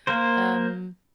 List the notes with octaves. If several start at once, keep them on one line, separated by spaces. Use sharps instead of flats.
A#3 A#4 C5